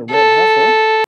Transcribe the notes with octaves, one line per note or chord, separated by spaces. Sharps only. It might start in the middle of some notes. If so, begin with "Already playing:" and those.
A4